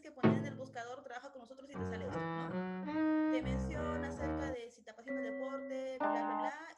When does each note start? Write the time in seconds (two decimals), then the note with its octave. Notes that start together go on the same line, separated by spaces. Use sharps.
0.23 A2 C3 D#3 A3 D#4 F#4
1.74 F#2
2.11 E3
2.51 F#3
2.85 D#4
3.42 C2
3.74 E2
4.18 D#2
5.08 C4 C#5 B6
6.00 G#3 D4 G5 A#5